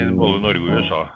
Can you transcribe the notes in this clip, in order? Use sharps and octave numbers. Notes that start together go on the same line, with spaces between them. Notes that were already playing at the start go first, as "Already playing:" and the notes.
Already playing: F#2
E3 B3
F#1
F#2 E3 G3 D4